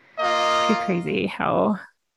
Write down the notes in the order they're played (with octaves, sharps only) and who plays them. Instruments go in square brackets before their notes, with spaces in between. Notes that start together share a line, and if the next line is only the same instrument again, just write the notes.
[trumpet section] A#3 F4 D#5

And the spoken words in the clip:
pretty crazy how